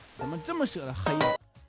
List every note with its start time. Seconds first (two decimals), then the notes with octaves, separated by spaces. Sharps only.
0.19 A#4 A5
1.06 C#4 D#4 G#5
1.21 D#3 B4 C#5 D#5 B5